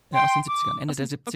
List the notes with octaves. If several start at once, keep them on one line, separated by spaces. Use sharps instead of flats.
G5 C6
D6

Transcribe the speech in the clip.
Äh, aus den 70ern, Ende den, der 70er.